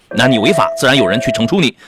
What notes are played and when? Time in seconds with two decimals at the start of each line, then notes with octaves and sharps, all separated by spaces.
0.11 E4 G#4 C5 C#5
0.22 E5
0.33 F5
0.44 E5
0.54 E5
0.97 E4 G#4 C5 E5
1.12 C#5
1.25 E5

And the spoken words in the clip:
那你违法，自然有人去惩处你。